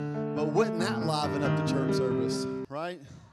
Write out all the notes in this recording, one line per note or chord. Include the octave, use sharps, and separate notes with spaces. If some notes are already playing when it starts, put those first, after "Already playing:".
Already playing: D3
A3
D#3
A3
A#2
D#3
G2
D#3
C3
G3
C3
G3